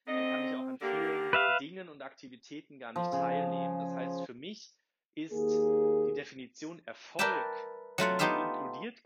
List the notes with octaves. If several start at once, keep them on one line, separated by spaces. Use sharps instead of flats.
D3 C4 D#4 D#5
D3 A#3 G4
B4 E5 F5
F3
C#3
D#2 A#3 G#4
A#4 B4 D5 E5 G5 A5
F#3 A3 F4 F#5
B3 D#4 F4 G4 E5 F5